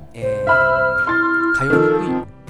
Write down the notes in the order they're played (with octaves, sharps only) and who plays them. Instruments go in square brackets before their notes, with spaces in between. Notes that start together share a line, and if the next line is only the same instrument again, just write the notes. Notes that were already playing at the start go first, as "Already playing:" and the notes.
[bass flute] C5
[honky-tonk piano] E5 B5 E6 [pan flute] F6
[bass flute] E4 [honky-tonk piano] C6 A6
[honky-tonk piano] D#3 F3 [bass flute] A4
[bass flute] C4